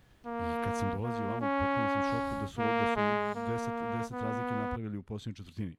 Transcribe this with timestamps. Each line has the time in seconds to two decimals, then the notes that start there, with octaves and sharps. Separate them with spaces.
0.26 A#3
1.04 A#3
1.42 C#4
2.59 A#3
2.96 G#3
3.35 A#3
4.11 B3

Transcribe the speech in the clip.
I kad sam dolazio vamo, potpuno sam šoku da su, da su 10, 10 razlike napravili u posljednjoj četvrtini.